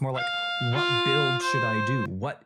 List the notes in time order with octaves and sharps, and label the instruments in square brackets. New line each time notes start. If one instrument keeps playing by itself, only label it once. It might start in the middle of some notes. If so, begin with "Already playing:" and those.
[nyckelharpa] F5
F4 F5
C5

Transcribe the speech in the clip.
more like, what build should I do? What